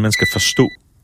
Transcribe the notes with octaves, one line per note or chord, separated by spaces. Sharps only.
B6